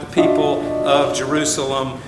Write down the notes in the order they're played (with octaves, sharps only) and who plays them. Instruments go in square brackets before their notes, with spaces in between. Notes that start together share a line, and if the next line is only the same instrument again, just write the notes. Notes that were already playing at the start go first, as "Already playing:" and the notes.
[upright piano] D4 F4 F#4 D#5 E5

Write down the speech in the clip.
the people of Jerusalem